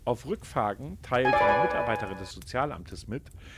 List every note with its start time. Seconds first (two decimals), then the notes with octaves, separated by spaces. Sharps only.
1.25 G#5
1.33 D5
1.41 B4
1.49 G#5